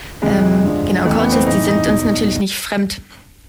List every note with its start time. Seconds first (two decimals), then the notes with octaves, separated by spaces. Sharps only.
0.22 F2 C3 E3 G#3
0.64 G2 D3 F3
1.05 F2 C#3 E3 A3
1.19 B3
1.32 C4
1.46 A2 E3 D#4
1.67 D#4
1.88 E2 B2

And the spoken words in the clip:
ähm, genau Coaches, die sind uns natürlich nicht fremd.